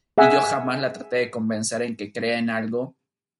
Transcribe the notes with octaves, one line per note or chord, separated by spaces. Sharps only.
G#4 E5 F#5 G#5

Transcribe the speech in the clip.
y yo jamás la traté de convencer en que crea en algo